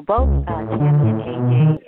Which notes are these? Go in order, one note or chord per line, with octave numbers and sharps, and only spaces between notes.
C#2
A2
D3
A2
B2
D#3